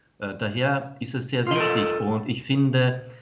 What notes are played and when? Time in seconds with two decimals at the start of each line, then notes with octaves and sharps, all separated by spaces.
1.47 F4
1.51 D#5
1.56 A#4
1.60 A4